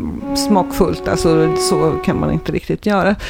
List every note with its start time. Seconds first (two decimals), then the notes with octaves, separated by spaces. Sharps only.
0.23 C#4
0.89 F#4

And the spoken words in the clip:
smakfullt. Alltså, så kan man inte riktigt göra.